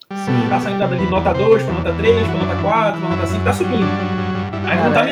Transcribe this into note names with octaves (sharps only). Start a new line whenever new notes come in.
G3
B2 A4
G3
G3
C3
E2 B4
E2
C3 C5
C3
E2
E2
F#2 B4
A4
E3
F#4
F#2 D4
E3
E3
E3
F#2 E4
F#2
G2
F#3
G2 D4
F#3
G2
G2
G2 E4
F#4
F#3
C5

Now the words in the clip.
Sim. Tá saindo de nota 2 para nota 3, para nota 4, para nota 5, tá subindo. Ainda não tá no é...